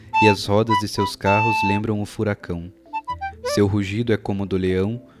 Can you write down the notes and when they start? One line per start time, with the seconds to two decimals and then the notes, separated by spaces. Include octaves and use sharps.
0.13 A5
0.69 B5
0.98 B5
1.25 A5
2.93 A5
3.07 B5
3.21 G5
3.43 B4
3.49 D5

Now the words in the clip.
e as rodas de seus carros lembram o furacão. Seu rugido é como do leão,